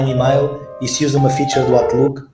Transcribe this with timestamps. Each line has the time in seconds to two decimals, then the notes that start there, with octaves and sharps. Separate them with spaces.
0.08 D#5
0.17 D5
0.26 C5
0.36 C5
1.17 G5
1.53 F5
1.62 A4
1.71 A#4
1.81 A4
1.89 A#4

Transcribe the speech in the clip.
um e-mail e se usa uma feature do Outlook